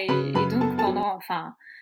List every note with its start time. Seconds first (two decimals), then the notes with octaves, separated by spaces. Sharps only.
0.08 C#3 B4 B5
0.34 F#2 B4 B5
0.61 B3 A4 A5
0.78 A4 A5
0.87 F#3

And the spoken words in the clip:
Et, et donc pendant, enfin,